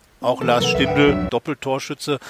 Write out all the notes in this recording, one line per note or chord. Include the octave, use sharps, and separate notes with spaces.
C4
E3 A#3 A4
C3 F#3 A#4 B4 F#5
C#2 G#2 E5
B4 F#5 G5
C2 F2 G#2 F#3 D4 C#5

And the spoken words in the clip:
auch Lars Stindl, Doppeltorschütze.